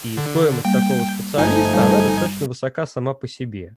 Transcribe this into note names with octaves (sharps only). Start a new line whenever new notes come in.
D3
G3 A#3 G5
G1 G2 F3 A3 D#4 A4 G#5
G3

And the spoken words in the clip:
И стоимость такого специалиста, она достаточно высока сама по себе.